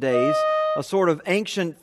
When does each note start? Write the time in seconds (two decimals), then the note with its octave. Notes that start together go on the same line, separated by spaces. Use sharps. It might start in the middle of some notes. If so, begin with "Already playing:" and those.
0.12 D#5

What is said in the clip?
days, a sort of ancient